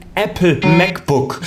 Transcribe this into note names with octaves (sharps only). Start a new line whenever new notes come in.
F#3 F4